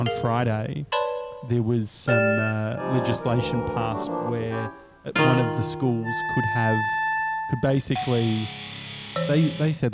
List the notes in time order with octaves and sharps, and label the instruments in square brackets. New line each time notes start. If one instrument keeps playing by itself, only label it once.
[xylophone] G#4 A#4 F5
B4 C#5 D5 A5 B5 C6
[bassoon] G3 [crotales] F6 A6 E7
[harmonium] C3 F3 G3 D#4 D5 G#5
D2 E3 A#4
F#3 G3 A3 D4 F#4
E3 F3 A#3 D4
E2
C#4 E4 G4 C#5 G5
[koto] D#3 F4
[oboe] A5
[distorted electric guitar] G#2 C#3 [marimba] F#5
[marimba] E3 C5 C#5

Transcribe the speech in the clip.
on Friday. There was some uh, legislation passed where uh, one of the schools could have could basically they they said